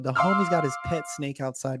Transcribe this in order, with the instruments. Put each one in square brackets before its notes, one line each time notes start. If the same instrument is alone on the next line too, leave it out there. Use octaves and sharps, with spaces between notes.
[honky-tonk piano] F5 C6 D6 E6 F6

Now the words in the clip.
The homie's got his pet snake outside.